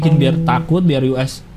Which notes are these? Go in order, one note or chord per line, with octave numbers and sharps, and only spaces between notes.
E3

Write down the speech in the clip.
bikin biar takut biar US